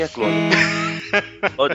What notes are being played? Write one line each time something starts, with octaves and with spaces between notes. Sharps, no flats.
E3 G#3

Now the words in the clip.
é clone.